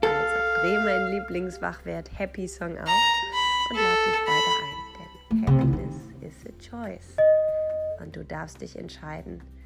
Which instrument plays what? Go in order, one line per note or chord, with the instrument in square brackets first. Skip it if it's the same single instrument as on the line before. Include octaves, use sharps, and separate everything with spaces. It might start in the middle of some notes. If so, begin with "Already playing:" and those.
[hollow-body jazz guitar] A4 [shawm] F5
[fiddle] A#5
B5
A4
B5
[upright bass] A3
C3
C2
D#3
[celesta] D#5